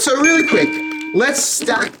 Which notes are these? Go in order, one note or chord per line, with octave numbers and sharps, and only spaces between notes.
D7
D#4